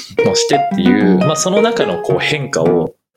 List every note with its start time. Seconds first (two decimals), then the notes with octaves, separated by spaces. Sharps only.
0.19 A#4
0.53 F5
0.71 G3
0.86 B3
1.00 F#2
1.21 D#5
1.57 A#4
1.81 G#4
2.10 C#3
2.66 E2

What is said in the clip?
もしてっていう、まあその中のこう変化を、